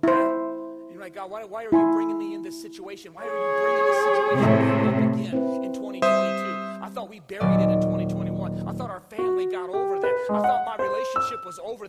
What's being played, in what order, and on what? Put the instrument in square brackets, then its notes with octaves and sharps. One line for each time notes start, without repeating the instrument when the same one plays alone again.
[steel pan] E4 C5
E4 G#5 C6
[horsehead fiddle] G#4 C#5
[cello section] A2 C3
[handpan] C4 E4 B4
[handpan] G3 [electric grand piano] C5 E5 D#6
[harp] D#1 F#3 D5 D#5
[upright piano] F#4
G4
B4
G#3
F#5
C5
E6